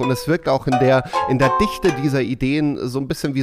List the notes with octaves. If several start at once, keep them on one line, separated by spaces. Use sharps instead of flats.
B4
D5 D#5 F#5
C#4 A4 C5 G#5
C4 F#4 A4 C5
A#3 G4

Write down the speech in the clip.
und es wirkt auch in der, in der Dichte dieser Ideen so ein bisschen wie